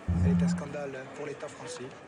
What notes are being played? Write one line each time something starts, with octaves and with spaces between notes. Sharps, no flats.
F2
E2
F#2
F3